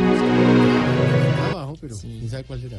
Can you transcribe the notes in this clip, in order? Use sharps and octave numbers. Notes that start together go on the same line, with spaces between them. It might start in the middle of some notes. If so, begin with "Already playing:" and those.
Already playing: B2 F#3 B3 D#4 F#4 G#4
A#4 C5
F2 C3 D#3 B4 C#5